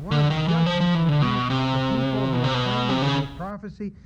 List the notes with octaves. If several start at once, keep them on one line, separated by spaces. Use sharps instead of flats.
D3
D#3
E3
F3
F3
E3
D3
B2
C3
B2
C3
B2
C3
C#3